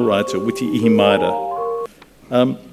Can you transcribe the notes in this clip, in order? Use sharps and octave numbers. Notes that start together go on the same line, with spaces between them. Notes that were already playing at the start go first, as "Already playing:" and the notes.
Already playing: C#6
C5
G4
G4
D#4
A#4
C#5 G#5
A#5
C#5 G#5
F5
G4
C6
A#4 C#6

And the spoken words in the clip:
writer, Witi Ihimaera. Um,